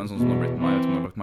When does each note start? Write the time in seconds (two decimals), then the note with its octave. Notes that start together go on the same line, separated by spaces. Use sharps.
0.16 E2 B2
0.61 E3 C4